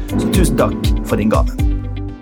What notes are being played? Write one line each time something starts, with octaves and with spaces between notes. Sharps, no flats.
A2 F3 G#3 B3